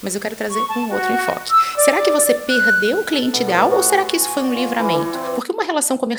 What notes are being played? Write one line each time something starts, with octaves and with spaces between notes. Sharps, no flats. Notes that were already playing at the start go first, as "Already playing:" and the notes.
C#6
A5
F#4
E6
D5
F#6
A4
B2
A2
F#4
G#5
C6
G#5
D5
F4
E3
E3
C4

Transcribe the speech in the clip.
Mas eu quero trazer um outro enfoque. Será que você perdeu o cliente ideal ou será que isso foi um livramento? Porque uma relação